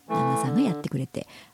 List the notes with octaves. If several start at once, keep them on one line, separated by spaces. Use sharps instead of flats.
E3 A3
D3